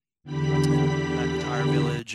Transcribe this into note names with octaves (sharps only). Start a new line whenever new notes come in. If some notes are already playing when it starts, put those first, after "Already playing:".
E2 D3 G4 B5 B6